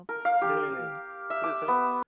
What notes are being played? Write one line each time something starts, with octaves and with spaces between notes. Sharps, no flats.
A#4
F5
G4
E5
D6
B3